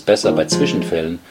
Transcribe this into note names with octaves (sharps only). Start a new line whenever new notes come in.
D#3 A#3 C#4 F4
F2 F3 G#3